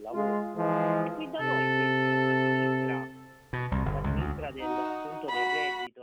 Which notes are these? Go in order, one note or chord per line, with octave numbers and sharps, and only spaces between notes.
G#3 F4
E3 F3 G#3
C3 A4
B2
C2
G1
C#2
D2
D#4 F#4
F#4 B5